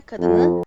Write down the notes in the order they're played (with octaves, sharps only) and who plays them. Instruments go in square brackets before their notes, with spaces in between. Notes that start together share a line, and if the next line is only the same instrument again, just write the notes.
[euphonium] F2